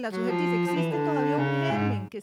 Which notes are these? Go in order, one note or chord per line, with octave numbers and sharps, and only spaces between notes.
F#3
F3
F3
E3
D3
C#3
G#2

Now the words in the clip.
la SUGEF dice, existe todavía un germen que